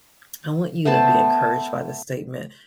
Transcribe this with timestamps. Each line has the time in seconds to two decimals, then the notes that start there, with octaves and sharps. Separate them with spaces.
0.85 A3 B3 C5 A5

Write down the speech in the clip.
I want you to be encouraged by the statement